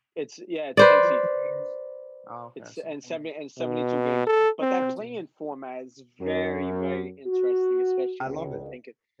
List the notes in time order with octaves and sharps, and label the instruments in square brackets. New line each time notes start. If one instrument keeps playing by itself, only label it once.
[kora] B4 C5 D5
[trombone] B2
A4
C4
[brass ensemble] F#2
F#4
C#2